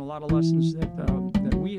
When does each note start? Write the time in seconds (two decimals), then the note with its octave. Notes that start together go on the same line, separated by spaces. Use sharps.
0.29 E3
0.82 F3
1.08 F#3
1.34 G3
1.52 F#3